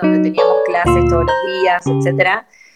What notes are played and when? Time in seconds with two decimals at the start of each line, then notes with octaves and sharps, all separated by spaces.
0.02 F#3 D#4
0.37 A4 B4 C#5 D5 G#5
0.85 D2 A#2 F4 C6 E6
1.28 C5 A#5 G6
1.86 C#3 G4